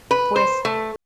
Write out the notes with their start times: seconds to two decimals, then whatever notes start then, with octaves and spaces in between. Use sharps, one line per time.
0.11 B4
0.36 C5
0.65 A3